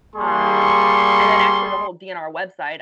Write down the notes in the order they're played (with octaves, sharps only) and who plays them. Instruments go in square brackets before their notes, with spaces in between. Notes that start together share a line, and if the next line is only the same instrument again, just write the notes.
[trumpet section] G3 A#3 G#4 C6 C#6